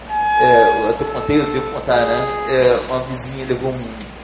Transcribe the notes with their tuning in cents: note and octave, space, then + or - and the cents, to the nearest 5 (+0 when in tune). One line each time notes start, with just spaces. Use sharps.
G#5 +30
A4 -10
G#4 +0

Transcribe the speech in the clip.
é, eu contei, eu devo contar, né? É, uma vizinha levou um,